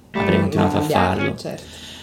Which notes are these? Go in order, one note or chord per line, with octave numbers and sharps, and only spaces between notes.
G3 A3
D3
A#3
C#4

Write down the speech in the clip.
avrei non continuato a farlo. Certo.